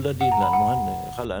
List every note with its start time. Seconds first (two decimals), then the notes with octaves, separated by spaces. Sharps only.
0.21 F#5
0.32 A#5
0.42 B5
0.53 F#5